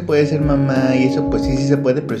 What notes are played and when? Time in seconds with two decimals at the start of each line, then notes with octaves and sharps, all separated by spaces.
0.19 F#2 D#3 C#4
1.86 C#2 C#3 E3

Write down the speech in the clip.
puede ser mamá y eso, pues sí, sí se puede, pero